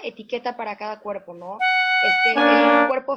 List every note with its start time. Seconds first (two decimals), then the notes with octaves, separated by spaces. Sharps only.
1.60 F#5
2.35 A#3 C#4 D4 G#5